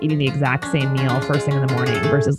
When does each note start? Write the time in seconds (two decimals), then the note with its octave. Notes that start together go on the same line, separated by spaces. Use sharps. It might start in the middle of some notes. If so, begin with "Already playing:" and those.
Already playing: A3 F4
0.09 F3
0.27 F3 F4
0.45 F3 F#4
0.62 C#4 D4
0.80 G#3 D4
0.97 C#4 F4
1.09 D4
1.15 C#3
1.22 F4
1.33 G#3 F4
1.51 C#4
1.68 A2 F4
1.77 F#4
1.86 A2 G#4
1.94 A4
2.03 A3 G#4